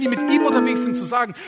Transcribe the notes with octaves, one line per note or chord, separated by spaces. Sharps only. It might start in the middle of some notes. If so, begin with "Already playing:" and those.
C5
D4
E4
A4
B3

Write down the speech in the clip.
die mit ihm unterwegs sind, zu sagen,